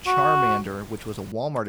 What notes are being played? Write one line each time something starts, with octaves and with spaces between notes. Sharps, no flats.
F#4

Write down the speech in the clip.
Charmander, which was a Walmart